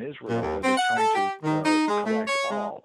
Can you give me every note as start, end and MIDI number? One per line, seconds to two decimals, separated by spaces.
0.29 0.40 46
0.42 0.56 39
0.63 0.73 60
0.77 0.94 78
0.97 1.15 69
1.15 1.33 67
1.44 1.59 51
1.65 1.86 63
1.88 2.00 56
2.05 2.21 57
2.27 2.48 73
2.50 2.66 56